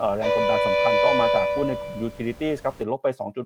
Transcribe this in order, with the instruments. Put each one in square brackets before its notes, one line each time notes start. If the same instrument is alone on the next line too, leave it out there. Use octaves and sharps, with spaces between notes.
[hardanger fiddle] B4 D5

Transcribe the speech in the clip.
แรงกดดันสำคัญก็มาจากหุ้นในกลุ่ม Utilities ครับติดลบไป